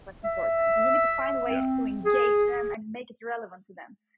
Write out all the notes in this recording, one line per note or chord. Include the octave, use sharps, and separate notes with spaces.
E5
C4
G#4